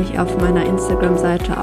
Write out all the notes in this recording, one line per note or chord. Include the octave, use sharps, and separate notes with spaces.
G2 E3 F#4